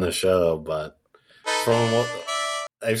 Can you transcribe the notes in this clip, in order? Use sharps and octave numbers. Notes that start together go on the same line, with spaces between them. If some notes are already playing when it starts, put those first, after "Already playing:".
D#4 A4 B4
D4
D5 E5